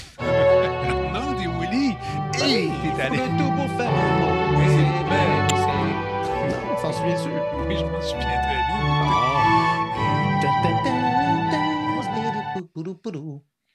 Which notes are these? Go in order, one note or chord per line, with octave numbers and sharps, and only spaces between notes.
E2 B2 A4 C#5
F#4
C#2 B2 F#4
F#4
C#2 B2
G4
A1 G2 D3 G4
F#4
C#2 C#3 E3 G4
G4
A1 G2 E3 G4
G4
E2 C#3 E3 F#4 A4
D2 D3
G4
G1 F#2 D3 F#4 A4
A1 G2 E3 G4 B4
B1 B2 A4 C#5
B4 D5
A1 G2 E3 A4 C#5
B4 D5
D2 C#3 E3
C#2 B2 F#5 A5
F#5 A5
D2 D3 A5 C#6
B5 D6
B1 A2 E3 A5 C#6
A1 G2 D3 G5 B5
B1 A2 E3
F#5 A5
A1 G2 E3
G5 B5
A1 G2 D3 G5 B5
F#5 A5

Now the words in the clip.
Arnold et Willy? Ben Hey, oui, il faut allé- de tout pour faire un monde. Oui, Hey, c'est vrai, man. oui, c'est. Non, t'en souviens-tu? Oui, je m'en souviens très bien. Écoutez. Eh, bon, Ouais. pou.